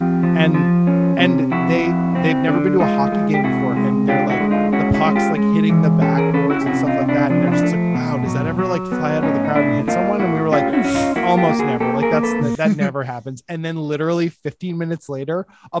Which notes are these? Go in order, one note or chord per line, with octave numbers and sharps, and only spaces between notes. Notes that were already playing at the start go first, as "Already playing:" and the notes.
Already playing: F2 F4 G4
F3
F3
C#4
C3
F2 E4 F#4
F2
C4
D3
G#3 D#4 F4
G#3
G4
C3 E4 F#4
G#3
D3 F4 G4
E4 F#4
G#3
D#4 F4
C#4 E4 F#4
E4 F#4
G#3
F4 G4
G#3
E3
C#4 G4 A4
G#4 A#4
C#4 A4 B4
E4 F#4
G4
C3 E4 F#4
D#4 F4
C3
D4 E4
F3 D4
F4
D4 E4
A3
B2
F#3
F#3
B3
A2 C#4 D#4
D#4
A2 D4 E4
A#3 D#4 F4
A2 E4 F#4
C#4 F4 G4
E4 F#4
C#4
D#4 F4
A#3 E4 F#4
F4 G4
A#3
F#4 G#4
A#3 G4 A4
G#4 A#4
A#3
A4 B4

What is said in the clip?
and and they they've never been to a hockey game before, and they're like the pucks like hitting the backboards and stuff like that, and they're just like, wow, does that Mhm. ever like fly out of the crowd and hit someone? And we were like almost never like that's that, that never happens and then literally 15 minutes later a